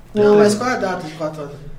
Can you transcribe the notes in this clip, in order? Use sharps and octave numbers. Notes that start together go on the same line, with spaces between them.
G#3